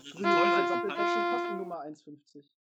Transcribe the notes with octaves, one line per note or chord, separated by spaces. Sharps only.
F4
F4